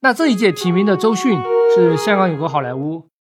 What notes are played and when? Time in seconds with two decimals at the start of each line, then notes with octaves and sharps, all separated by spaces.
0.17 G#4
0.60 F#4
1.02 F#4
1.45 A#4
1.87 G#4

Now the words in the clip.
那这一届提名的周迅是香港有个好莱坞，